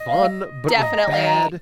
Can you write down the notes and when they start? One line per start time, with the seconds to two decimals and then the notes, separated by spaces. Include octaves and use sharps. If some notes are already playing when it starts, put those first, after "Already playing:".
Already playing: D#5
0.09 F5
0.68 A#5
0.83 D#5
0.98 D#5
1.13 F5
1.27 D#5 A#5